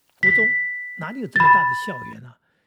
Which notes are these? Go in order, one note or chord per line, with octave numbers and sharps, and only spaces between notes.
B6
B5 A6